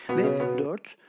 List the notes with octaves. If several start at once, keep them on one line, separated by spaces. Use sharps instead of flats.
B2 B3
C#3 C#4
B2 B3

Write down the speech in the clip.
Ve 4.